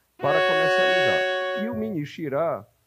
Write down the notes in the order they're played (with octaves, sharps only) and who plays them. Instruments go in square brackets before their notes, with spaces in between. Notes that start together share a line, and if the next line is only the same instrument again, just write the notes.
[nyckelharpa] F#4 C#5